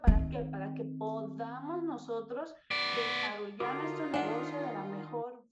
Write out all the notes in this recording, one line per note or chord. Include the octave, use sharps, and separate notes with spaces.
D#3 C4
B3 D5
D3 D#4 F4 F#4 A#4 D6
D#3 D4 F#5 G#5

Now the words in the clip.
para qué? Para que podamos nosotros desarrollar nuestro negocio de la mejor